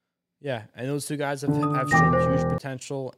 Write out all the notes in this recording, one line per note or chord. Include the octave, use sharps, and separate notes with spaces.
D3
D#6
E1 G5 D6 A#6
C5